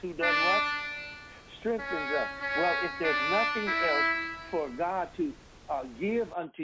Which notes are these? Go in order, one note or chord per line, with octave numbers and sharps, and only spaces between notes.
D4
C#4
C#4
D4
E4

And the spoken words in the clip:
who does what? Strengthens us. Well, if there's nothing else for God to uh, give unto